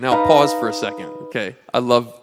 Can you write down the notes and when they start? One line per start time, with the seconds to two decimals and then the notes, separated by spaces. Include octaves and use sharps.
0.11 D#4 B4 F5 A#5